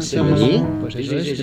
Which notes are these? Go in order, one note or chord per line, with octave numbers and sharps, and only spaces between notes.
D3
D3
D3
E3
G#2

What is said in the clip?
Sí. ¿sabes? Pues eso sí, es, sí, que sí.